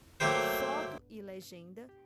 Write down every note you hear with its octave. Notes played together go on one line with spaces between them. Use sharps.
F#3 A3 A#3 G4 C5